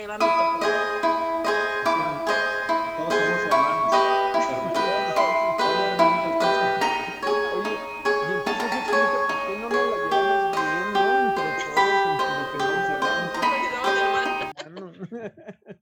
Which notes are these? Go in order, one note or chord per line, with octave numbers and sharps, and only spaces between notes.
E4 D#6
G#4 C5 D#5
E4
G#4 C5 D#5
E4 D6
G#4 C5 D#5
E4
G#4 C5 D#5
E4 C#6
G4 B4 D#5
E4
G4 B4 D#5
E4 C6
G4 B4 D#5
E4
G4 B4 D#5
D#4 A#5
G#4 C#5
D#4
G#4 C#5
D#4 A5
A#5
A5
G#4 C#5
D#4
G#4 C#5
G4
C5 D#5
G4
C5 D#5
G4 B5
C5 D#5
G4
C5 D#5
A#5
D#4 B5
G4 C5 D#5
D#4